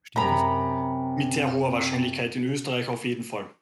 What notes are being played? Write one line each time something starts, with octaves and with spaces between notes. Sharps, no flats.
F#2 A2 C3 A#5 B5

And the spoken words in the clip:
Stimmt das? Mit sehr hoher Wahrscheinlichkeit in Österreich auf jeden Fall.